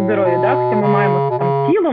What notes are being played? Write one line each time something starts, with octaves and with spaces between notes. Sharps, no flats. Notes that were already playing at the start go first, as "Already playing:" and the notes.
Already playing: A2
B2
C#3
B2
C#3